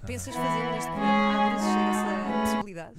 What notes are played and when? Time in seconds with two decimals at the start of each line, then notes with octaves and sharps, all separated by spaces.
0.29 E3 B3 E4
0.93 G#3 C#4 G#4
1.57 G#3 D#4 F#4 A4
2.21 A3 C#4 G#4 B4